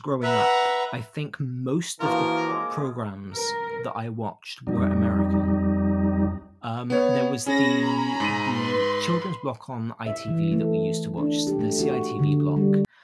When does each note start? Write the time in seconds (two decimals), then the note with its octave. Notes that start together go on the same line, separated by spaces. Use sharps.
0.23 B4 E5 F#5 A#5
2.00 E3 F3 A#3 F4 F#4 A#4
2.47 G#3 D6
3.33 A#4
4.67 F2 G3 D#4
6.90 B3 C#5
7.46 C#4 G#4 B5 A#6
7.81 G#5 A#5 B5
8.20 G#2 D#7
8.55 B4 B5 C6
10.06 E5
10.28 E3
10.52 A3
11.18 D4
11.47 G4
11.59 A3
11.79 F#4
12.19 D3
12.56 G3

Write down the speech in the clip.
growing up, I think most of the programs that I watched were American. Um, there was the the children's block on ITV that we used to watch, the CITV block,